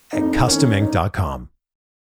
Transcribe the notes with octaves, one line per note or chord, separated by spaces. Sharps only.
F2 D#4
D#3 C#4
D#4